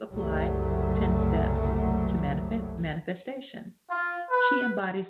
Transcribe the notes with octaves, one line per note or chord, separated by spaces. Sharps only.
F#1 C2 F#2 F#3 G3 A3
F4
B4